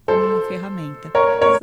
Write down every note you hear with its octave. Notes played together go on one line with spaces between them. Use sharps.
A4 C5
A#4 C#5
A#4 C#5